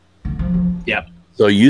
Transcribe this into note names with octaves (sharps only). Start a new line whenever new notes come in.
D3
F3
F3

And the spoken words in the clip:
Yep. So, you